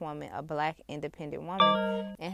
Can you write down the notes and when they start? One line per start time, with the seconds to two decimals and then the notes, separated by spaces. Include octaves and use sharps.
1.60 G3 D#5 D6
1.75 A#4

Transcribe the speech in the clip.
woman, a black independent woman, and